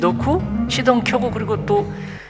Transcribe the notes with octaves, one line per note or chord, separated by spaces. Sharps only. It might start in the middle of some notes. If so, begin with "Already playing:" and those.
Already playing: A#3
E2 B2
C#2 G#3
A#3
C#3 B3
B3
G#1 G#3
G3
G#2 E3
D#3
G1
G2